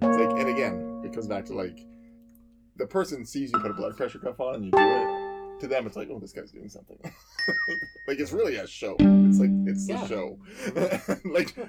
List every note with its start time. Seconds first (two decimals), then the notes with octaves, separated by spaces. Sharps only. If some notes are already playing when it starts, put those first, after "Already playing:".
0.02 A#3 C#5
3.54 E6
4.73 G4 A5
7.39 A#6
8.99 G3 G#3 D4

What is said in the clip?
It's like, and again, it comes back to like the person sees you put a blood pressure cuff on and you do it. To them, it's like, oh, this guy's doing something. like it's really a show. It's like it's Yeah. a show. like